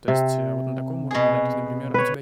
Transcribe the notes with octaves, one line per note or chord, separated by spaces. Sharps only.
C3
B2 G#4
B4 C#5